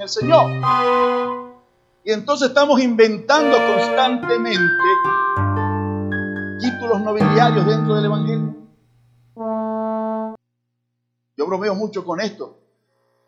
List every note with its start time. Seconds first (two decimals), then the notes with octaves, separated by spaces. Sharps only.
0.21 C3 G4 D#5
0.63 B3 B4 G5 C6 D#6
3.38 A#3 D5
4.23 F4
4.55 G6
4.79 C6
5.04 G4
5.36 G2
5.56 A4
6.12 G#6
6.36 G#6
6.64 G5
7.20 D#3 A3 A#3
9.39 A3